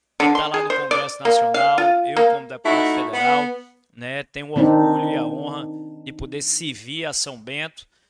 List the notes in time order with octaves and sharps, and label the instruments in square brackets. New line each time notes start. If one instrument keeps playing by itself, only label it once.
[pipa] D3
C6
G#4
C5
D5
A#3
F5
F4
A#3
[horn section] A3 D#4 E4 F#4
B3
[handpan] D#3 C4 D4 D#4